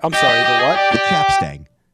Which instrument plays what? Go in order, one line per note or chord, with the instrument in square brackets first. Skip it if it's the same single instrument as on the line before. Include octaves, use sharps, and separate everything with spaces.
[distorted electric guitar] G4 [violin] D#5
[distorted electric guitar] G4
G4
G#4
[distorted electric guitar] G4 [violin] D5
[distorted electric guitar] G4